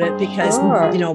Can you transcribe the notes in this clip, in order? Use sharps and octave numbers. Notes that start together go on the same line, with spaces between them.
G2 G#4 C5
G#1
G2 G4 A#4
G2
F3 F4 G#4